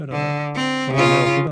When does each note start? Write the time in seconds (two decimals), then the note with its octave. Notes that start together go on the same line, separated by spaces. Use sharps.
0.12 D3
0.55 C4
0.94 C#3 F4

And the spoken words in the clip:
verið að þróa með okkur